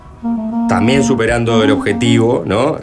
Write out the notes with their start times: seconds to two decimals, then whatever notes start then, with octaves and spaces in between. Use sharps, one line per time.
0.24 A#3
0.37 A3
0.52 A#3
1.49 A#3
1.62 C#4
1.76 C4
1.90 A#3
2.04 C#4
2.18 C4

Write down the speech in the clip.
también superando el objetivo, ¿no?